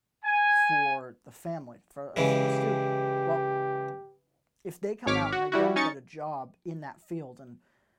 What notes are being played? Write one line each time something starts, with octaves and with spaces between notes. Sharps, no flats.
G#5
C#3 E3 G#3 G4
G#1 C#5 D6 F6 B6
F#4
G3 E4 F#4
C#4 D#4 C#6 A6 C#7